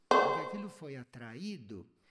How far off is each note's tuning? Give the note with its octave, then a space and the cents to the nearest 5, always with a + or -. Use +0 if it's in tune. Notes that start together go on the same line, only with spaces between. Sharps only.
C5 -30